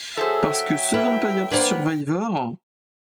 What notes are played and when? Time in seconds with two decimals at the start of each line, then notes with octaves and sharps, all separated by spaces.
0.17 F#2 F#3 G#4 A4 C5 E5
0.51 G5
0.94 E4 A4 B4
1.51 A#3 B3 D4 B4 C5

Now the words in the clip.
parce que ce Vampire Survivor,